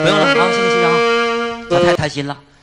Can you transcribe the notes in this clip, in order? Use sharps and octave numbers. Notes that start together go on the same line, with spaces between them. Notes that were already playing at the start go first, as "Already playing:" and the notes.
Already playing: D#3
C#4
A#3
F3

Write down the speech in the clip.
不用了，啊，谢谢，谢谢啊。他太贪心了，